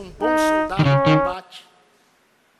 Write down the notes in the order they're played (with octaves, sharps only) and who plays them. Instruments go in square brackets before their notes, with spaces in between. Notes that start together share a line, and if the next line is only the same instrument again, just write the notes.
[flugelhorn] D#4
[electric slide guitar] D#3
[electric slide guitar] C#3 [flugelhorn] C#4
[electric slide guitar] D#3